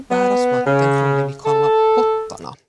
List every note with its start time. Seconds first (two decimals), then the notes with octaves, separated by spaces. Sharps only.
0.11 B3
0.67 C#3
1.46 A4